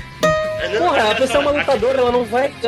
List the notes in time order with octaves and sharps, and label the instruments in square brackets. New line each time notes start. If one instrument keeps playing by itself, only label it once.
[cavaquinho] D#5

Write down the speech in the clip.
É, não, Porra, não, a pessoa é uma lutadora, ela não vai.